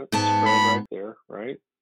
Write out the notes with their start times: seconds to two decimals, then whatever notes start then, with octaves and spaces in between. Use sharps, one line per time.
0.12 G#2 B3 A5
0.46 B5